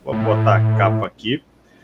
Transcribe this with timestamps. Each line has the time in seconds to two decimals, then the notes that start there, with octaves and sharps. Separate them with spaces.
0.12 A2